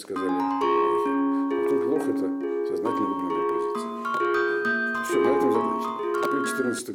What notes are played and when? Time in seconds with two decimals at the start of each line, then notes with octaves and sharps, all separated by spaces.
0.16 C#4 C6 D#6
0.29 G#5
0.40 A#5
0.51 C6
0.61 F4 G#4 A#5 C#6
1.06 C#4
1.51 F4 G#4
1.96 C#4
2.41 F4 G#4
2.85 C#4 A#5 C#6
3.30 F4 G#4 A#5 C#6
3.75 A#3 C6 D#6
4.05 C#6 F6
4.20 F4 G#4
4.34 D#6 G6
4.65 A#3 D#6 G6
4.95 C6 D#6
5.10 F4 G#4
5.24 G#5 C6
5.54 A#3 A#5 C#6
5.85 C6 D#6
5.99 F4 G#4
6.14 C#6 F6
6.44 A#3 F6 G#6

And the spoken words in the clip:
сказали, лохи. А тут лох это сознательно выбранная позиция. Все, на этом закончили. Теперь 14